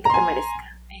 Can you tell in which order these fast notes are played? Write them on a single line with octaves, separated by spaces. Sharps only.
A#5 C6 G#5